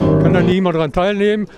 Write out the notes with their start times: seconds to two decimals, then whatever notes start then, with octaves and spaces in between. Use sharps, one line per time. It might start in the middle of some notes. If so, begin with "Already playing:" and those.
Already playing: G#1 F#2 D#3 G3
0.26 A#2 G3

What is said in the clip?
kann da nie immer dran teilnehmen.